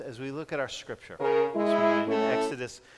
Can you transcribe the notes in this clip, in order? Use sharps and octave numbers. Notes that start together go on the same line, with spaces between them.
C#3 A#4
G#3 E4
A2 A3 C#4